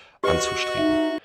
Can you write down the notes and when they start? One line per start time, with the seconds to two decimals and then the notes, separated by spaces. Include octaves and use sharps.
0.24 F#4 G4 B4 D#5 C#6
0.77 D#4 E5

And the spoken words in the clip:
anzustreben.